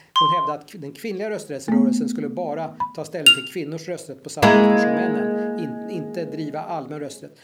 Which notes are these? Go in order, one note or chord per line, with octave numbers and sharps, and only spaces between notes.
C6
A3 B3
B5
F6 F7
G#3 A#3 E4